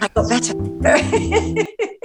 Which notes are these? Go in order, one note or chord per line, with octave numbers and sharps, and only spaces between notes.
E2 A2 E3
G4
G2
E2 C4
G2
G2 E3
E2
E3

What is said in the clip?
I got better. but